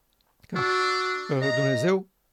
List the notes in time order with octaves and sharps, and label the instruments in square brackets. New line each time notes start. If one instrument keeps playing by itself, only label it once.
[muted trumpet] D4 [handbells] F#4 E6
[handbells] D#5 [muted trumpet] A#5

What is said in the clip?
Că uh, Dumnezeu